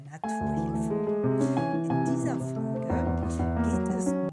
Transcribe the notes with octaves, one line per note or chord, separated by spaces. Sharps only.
A3 G#5
D2
E3
A3
G#3
G#3
C3
C#4
E3 G#5
E3
C3 G#5
E3
C3
C3
A3
C4
E2 A#5
E2
E2
E2
A#3
F#3
F#3
C#4